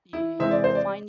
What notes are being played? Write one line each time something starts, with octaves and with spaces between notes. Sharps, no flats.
E4
C3 E3 G#3 C4 E5
D5
C5
D5